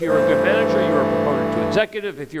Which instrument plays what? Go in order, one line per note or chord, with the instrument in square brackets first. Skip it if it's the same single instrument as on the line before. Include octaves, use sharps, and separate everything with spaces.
[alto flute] B4
[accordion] G2 E3 A3 [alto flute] C5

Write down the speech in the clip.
you were a good manager, you were promoted to executive. If you